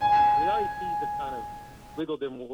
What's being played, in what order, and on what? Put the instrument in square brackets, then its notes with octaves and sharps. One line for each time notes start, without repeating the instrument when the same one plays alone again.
[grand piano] G#5